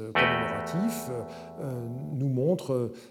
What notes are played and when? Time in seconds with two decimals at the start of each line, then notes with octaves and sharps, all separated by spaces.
0.15 E2 A3 F#4 G4 B4 D#5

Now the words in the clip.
commémoratif, nous montre